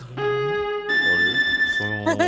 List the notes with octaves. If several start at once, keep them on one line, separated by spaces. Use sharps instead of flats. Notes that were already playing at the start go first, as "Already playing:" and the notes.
G#4
A6